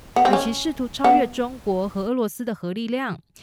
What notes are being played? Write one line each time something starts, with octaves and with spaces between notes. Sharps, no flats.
B3
C4
C#4
B3